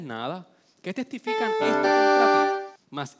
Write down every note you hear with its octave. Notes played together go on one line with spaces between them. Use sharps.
A4
C3 G3 D4
D4 G4 D5